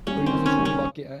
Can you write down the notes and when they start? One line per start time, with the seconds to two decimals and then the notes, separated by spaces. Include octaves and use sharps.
0.07 G3 C#4
0.26 C4
0.33 D#3
0.46 C#4
0.59 G3
0.65 C#4